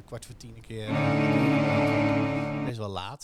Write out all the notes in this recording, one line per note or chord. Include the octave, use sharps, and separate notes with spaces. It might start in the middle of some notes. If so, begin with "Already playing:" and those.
A2 D3 C#4 D#4